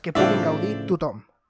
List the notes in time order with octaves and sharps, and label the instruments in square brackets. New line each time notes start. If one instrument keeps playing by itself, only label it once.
[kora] A2 C#3 F3 [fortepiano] C4 D4 E5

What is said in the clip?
que puguin gaudir tothom.